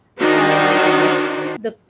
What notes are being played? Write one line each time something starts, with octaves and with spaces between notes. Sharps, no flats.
D#3 D4 D#4 F#4 C5 D5